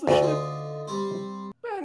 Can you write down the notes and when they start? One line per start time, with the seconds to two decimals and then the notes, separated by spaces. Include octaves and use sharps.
0.07 D2 A4
0.22 D3 D#4 F4
0.88 G3 C4 C5